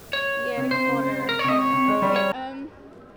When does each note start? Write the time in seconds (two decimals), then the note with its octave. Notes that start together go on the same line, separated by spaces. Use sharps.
0.13 C#5
0.57 C3
0.71 C3 C5
0.86 C#3
1.29 A#4
1.39 C#5
1.44 C3 D#5
1.58 C#5
1.73 C3
1.88 G#3
2.02 G3
2.16 C#5